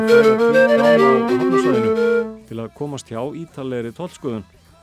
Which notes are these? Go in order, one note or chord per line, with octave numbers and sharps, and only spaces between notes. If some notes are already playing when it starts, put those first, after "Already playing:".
Already playing: A3
A#4
A4
A#3 A#4
C5
D5
C5
D5
G4
C4 F#4
F#4
G4
F#4
A3 A4
A#4